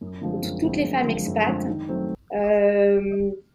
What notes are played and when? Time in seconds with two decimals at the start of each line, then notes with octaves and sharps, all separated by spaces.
0.01 F#2
0.21 D3 F3 G#3 C4
0.42 F#2
0.64 D3 F3 G#3 C4
0.84 F#2
1.04 D3 F3 G#3 C4
1.26 F#2
1.46 D3 F3 G#3 C4
1.68 D#3
1.89 F#3 A3 C4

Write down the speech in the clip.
toutes les femmes expats. Euh,